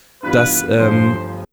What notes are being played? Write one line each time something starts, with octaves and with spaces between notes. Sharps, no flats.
G2 E3 G3 B3 F4 B4
G1 G2 F3 A3 C5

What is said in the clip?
dass ähm,